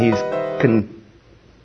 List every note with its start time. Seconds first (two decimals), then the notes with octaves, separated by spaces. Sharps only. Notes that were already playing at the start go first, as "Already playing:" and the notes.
Already playing: D#3 D#5 F#5
0.12 G3 B4 D#5
0.32 D#3 C5 E5
0.52 G3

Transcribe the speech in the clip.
He's, con-